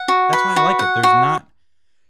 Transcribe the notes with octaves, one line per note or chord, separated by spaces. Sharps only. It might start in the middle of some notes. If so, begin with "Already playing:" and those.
Already playing: F#5
F#4
B4
F#4
F#5
F#4